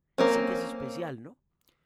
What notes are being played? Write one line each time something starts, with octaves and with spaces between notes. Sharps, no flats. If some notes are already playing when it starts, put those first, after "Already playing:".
A#3 C4 C#4